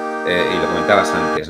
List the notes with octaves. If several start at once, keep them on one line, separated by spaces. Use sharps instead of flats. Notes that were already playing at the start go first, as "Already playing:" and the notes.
Already playing: A#3 D#4 G4 G5
A#5
G#5